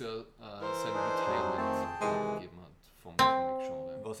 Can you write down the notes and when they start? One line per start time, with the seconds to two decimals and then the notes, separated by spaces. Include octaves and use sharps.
0.61 E3 A#4 C5
0.94 D4 D#4 G#4
1.26 F2 F#3 G3
1.57 D#3 A3 C4 G#4 G5 A5
2.01 C3 D#3 E3 G#3
3.19 C4